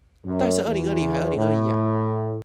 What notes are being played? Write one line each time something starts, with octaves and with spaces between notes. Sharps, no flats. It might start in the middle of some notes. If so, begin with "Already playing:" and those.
F#2
E2
A2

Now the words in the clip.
到底是二零二零还是二零二一啊？